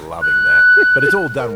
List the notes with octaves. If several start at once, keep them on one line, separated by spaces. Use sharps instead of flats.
F#6